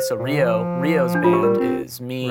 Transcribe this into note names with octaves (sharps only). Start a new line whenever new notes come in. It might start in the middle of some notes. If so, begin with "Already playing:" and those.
Already playing: C5
A#2
C3
D3
F3
D4
F4
G4
G3 A#4
C4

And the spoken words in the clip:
So Rio Rio's band is me.